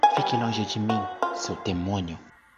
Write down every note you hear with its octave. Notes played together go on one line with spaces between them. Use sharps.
G#5
G3
F#4
F4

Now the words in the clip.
Fique longe de mim, seu demônio.